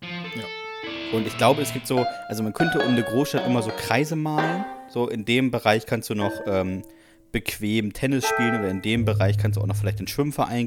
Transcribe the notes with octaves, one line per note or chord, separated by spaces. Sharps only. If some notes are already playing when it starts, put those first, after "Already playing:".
F3
A4
E4 D5
A#2 E5
F5
F#5
C#5
F#3
A#4
C4 G4
E4 C#5 D#5
A4 E5 G5 A5
C#2 G#2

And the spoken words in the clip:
Ja. Und ich glaube, es gibt so, also man könnte um eine Großstadt immer so Kreise malen. So in dem Bereich kannst du noch ähm, bequem Tennis spielen oder in dem Bereich kannst du auch noch vielleicht in den Schwimmverein